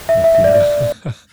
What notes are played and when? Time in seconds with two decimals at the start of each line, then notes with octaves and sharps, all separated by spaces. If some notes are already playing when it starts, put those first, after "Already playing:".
0.09 E5
0.24 E5
0.35 E5
0.44 D5
0.54 D5